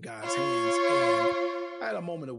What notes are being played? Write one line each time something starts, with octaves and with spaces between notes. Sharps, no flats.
F4 C#5